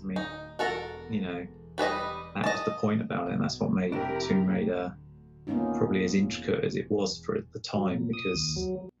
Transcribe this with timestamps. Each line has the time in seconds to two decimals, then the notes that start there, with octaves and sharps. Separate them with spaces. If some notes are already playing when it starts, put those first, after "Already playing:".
0.16 D#4
0.59 F#4 A4 A#4
1.78 G3 B4 C5 D#5
2.44 D#5 A5
3.92 C3 D4 E4 G4 A#4
5.47 A#3 B3 C#4 D#4 F4
7.76 F#3
7.90 A#2
8.13 D#6
8.34 D#2
8.56 F#3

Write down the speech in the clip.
I mean, you know, that was the point about it, and that's what made Tomb Raider probably as intricate as it was for the time because